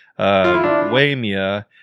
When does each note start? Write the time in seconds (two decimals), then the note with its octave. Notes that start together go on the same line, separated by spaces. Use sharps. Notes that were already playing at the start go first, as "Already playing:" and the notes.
0.44 F4
0.54 E4
0.64 D4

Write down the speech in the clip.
of Waimea